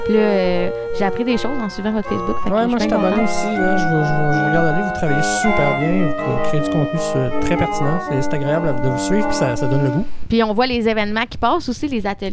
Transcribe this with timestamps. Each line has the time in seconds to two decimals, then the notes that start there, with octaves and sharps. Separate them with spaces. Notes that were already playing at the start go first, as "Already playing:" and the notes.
Already playing: A#4
0.16 F#3
0.53 A#2 A#4
0.91 F#3
1.28 A#2 C5
1.66 F#3
2.04 A#2 C#5
2.41 F#3
2.78 G#2 D5
2.98 D#5
3.16 F3 G#3 F5
3.35 F5
3.54 G#2 F#5
3.92 F3 G#3
4.29 G#2
4.66 F3 G#3
5.04 G#2 F#5
5.43 F3 G#3 F5
5.79 G2 E5
5.98 D#5
6.17 D#3 G#3 E5
6.36 D#5
6.55 G2
6.92 D#3 G#3
7.30 G2 A4
7.55 G#4
7.68 D#3 G#3
7.81 F#4
8.05 G2 D4
8.43 D#3 G#3
8.81 G2
9.18 E3 G#3
9.56 D4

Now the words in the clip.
Puis là, euh, j'ai appris des choses en suivant votre Facebook. Fait que Ouais, moi, je suis abonné aussi. Là. Je, vous, je, vous, je vous regarde aller. Vous travaillez super bien. Vous cr- créez du contenu euh, très pertinent. C'est agréable de vous suivre. Puis ça, ça donne le goût. Puis on voit les événements qui passent aussi, les ateliers.